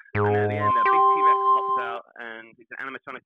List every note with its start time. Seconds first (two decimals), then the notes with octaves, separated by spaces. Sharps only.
0.15 G#2 G#4
0.61 C6
0.85 G4